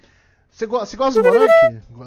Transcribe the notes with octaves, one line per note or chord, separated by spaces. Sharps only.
A4
B4
A#4
A4
E5